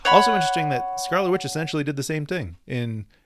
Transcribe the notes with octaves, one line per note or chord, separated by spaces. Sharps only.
C#5 F#5 B5